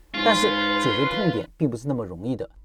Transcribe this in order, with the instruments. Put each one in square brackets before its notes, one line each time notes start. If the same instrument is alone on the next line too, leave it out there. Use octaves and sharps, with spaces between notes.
[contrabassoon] G#2 [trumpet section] C#4 C6 [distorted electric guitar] F4 [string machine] B4